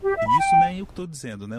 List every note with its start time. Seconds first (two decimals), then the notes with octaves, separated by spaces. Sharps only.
0.04 G4
0.16 E5
0.27 B5
0.39 G5